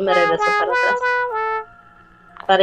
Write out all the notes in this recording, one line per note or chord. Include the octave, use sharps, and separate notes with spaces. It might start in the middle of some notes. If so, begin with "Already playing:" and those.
G#4
G#4
B4
B4
A4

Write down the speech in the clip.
me regresó para atrás para